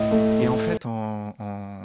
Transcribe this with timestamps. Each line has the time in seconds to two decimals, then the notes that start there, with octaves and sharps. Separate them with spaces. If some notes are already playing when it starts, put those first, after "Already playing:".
Already playing: A2 D#5
0.11 A3
0.40 A3